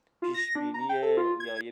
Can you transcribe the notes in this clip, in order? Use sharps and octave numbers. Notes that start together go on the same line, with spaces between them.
F4
A#6
D4
A#5
G5
A4
F4
G#6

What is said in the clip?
پیشبینی یا یه